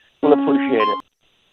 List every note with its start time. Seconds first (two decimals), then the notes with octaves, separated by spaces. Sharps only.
0.23 C#4
0.80 C6